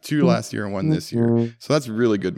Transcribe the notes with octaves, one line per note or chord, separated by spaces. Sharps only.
F3
D#3
A#2